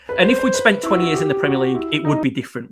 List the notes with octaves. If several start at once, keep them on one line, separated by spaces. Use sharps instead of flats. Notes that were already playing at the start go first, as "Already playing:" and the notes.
B4
C5
C5
B4
E4
F#4
E4
G4
F#4
E4
D#4